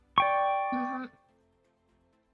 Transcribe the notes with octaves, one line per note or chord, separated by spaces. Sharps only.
D5 G5 C#6